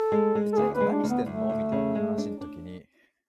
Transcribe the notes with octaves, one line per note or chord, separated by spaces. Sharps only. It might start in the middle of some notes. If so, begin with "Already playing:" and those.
Already playing: A4
G#3
G#3
A4
D2 G#4
B4
G#3
D4
D2
B3
D2 A3
D2
C#3
G#3
D4
D4